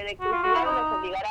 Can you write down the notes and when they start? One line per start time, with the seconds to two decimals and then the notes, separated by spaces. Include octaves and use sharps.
0.21 F#4
0.32 F4
0.43 F#4
0.54 E4
0.66 D#4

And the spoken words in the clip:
electricidad los obligará